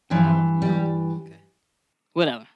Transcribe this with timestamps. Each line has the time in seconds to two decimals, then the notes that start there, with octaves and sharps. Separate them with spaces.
0.10 G2 E3 F3
0.62 G3